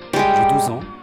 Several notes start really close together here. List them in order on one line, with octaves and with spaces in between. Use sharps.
G3 G#3 G4